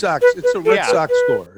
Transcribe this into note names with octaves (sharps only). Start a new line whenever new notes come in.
B4
B4
A4
B4
B4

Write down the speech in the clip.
Sox. It's a Red Yeah. Sox store.